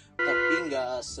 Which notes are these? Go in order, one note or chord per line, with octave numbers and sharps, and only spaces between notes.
F4 B4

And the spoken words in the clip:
Tapi nggak